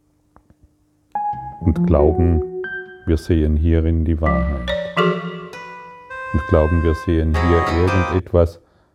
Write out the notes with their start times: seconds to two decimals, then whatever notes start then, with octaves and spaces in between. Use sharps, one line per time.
1.15 G#5
1.33 C2
1.61 E2
1.76 F3
1.99 F#4
2.64 G6
4.26 F3
4.68 C#5 D5
4.97 E3 F3 F#4 G#4 A4 C#6
5.53 B4
6.10 C5
7.34 C3 F#3 E4 G#4 C#5 D#5
7.66 E3 D#4 E4
7.87 A#3 C5 G5 D6 D#6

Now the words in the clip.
und glauben, wir sehen hierin die Wahrheit. Und glauben, wir sehen hier irgendetwas,